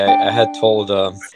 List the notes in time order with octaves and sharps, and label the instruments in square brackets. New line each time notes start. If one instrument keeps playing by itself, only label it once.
[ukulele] D4 G5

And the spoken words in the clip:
I, I had told um,